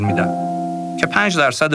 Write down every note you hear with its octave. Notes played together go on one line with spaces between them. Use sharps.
G5
F3 C4 E4 F5